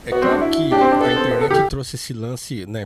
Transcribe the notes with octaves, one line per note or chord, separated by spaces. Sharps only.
B3 F#4
C4
D4
E4
D4 G4
C4
D4
B3 A4
C4
B3
A4
G4